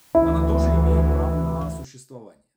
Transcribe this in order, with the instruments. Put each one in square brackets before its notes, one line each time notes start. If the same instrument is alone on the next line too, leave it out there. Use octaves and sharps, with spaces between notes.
[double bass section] D2 E3 [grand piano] E4